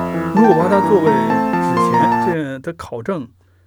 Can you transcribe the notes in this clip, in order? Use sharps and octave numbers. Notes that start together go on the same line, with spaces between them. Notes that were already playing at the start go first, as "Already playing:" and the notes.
Already playing: F2 E5
E3
A#3 A5
G5
A5
G2
A#5
E3
A3 A#5
C4 A5
F3 A5
A#3 C6
A#5
A#2
A5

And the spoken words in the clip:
如果把它作为纸钱这样的考证，